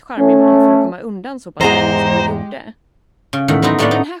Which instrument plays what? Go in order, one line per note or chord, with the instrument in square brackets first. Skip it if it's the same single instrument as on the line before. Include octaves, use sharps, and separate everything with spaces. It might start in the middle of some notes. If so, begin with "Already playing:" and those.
[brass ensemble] A3 C#4
[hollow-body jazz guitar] E2 G#2 G#4 [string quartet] G#3 G4 [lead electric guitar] C5 [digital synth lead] A#5
[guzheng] C#3
E2 A2 D#3 F#5
F#3 B3 C4 D#4
A2 A3 B3 D5 F5 F#5
D#4